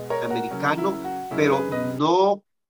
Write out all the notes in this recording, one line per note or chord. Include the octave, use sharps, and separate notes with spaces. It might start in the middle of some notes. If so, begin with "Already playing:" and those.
Already playing: B2 G#3 B3
A#4 C#5
F#4 A#4
C#3 F#3 A#3 C#4
E4
F#4
F#2 C#3 G#3 C#4 E4
G#4 B4
B4 D#5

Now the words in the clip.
americano pero no,